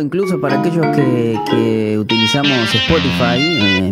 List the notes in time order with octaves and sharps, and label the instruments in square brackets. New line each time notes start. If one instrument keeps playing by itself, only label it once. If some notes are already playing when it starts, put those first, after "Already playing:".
[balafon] F#4
D3 G#3 D#4 F5 G5 B5
D3 A3 D4 F4 F5
D#4 E4
G#4 G#5 A#5
D4 E4 G4 B4 C#5
[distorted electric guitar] A#4
G3
C4
F2
F5
B4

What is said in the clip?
incluso para aquellos que, que utilizamos Spotify, eh,